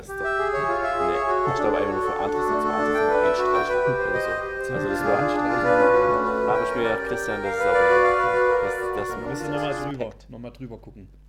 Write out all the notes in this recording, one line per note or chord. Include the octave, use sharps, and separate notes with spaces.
G4
E5
G#4
C#5
F4
E5
G#4
C#5
F#4
A4
D4
C#5
F#4
A4
D4
F#4
A3
A4
D4
G5
B4
E5
F#4
G5
B4
G4
C5
D#5
G4
G4
C5
D4
F4
G#4
D4
D4
F4
B4
C#4
F#4
A3
B4
C#4
G5
A#4
D5
G4
G5
A#4
F5
B4
D5
F#4
F5
B4
F#4
A#4
D5
F#4
F#4
A#4
D4
F4
G#4
D4